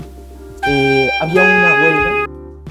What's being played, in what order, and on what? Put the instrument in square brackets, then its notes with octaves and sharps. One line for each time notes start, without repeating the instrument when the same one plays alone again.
[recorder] G5
G#4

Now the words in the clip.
eh, había una huelga,